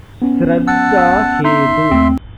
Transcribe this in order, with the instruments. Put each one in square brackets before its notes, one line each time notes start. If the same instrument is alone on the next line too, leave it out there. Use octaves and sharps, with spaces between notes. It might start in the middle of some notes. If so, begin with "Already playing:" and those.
[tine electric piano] B3 C#4
[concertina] F#5 A5 [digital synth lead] E6
[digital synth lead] D#4 [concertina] E5 C6
[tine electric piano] D#2 A3 [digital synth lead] C4